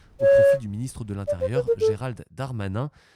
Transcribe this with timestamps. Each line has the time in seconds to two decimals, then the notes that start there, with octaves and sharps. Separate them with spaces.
0.21 C#5
1.27 D5
1.41 C5
1.55 B4
1.67 A#4
1.81 A4